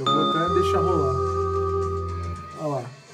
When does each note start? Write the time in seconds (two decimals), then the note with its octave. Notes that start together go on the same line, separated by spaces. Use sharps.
0.06 G#3 C#4 F4 D#6
0.47 F2 G4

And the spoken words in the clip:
Eu vou até deixar rolar. Olha lá.